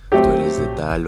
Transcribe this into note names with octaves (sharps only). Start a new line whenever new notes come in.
F#3 A3 C4 G4